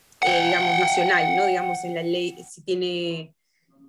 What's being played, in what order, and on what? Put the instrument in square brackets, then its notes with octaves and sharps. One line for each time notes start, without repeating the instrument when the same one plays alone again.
[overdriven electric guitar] F#5 G5